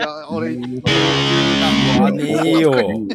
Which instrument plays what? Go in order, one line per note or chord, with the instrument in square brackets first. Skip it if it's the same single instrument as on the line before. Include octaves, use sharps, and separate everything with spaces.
[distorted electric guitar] C#3 G#3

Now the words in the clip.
や、俺、言う、言うな。言わねえよ。